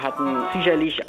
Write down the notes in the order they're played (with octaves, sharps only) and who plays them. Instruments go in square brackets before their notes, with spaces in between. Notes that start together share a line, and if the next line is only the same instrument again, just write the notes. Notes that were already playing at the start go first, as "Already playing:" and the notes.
[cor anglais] D4
C4
F#3
E4
F#4